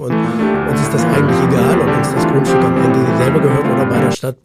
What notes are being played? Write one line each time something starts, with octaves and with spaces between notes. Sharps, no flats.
E3 A3
A#2
A3 D4 G4
D2
D3 A3
A2
E3 A#3 F4
G2
F3 C4 G4
E2
C3 G3 A#3
E2
D3 G3 D4 G4
C3
E3 A3 D4 F4
C3
F3 C4 G4
F2
E3 G3 C4
A2
E3 A3
F2
C3 G3
D3
A3 C4 F4
G2
D3 G3 A#3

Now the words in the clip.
und uns ist das eigentlich egal, ob uns das Grundstück am Ende selber gehört oder bei der Stadt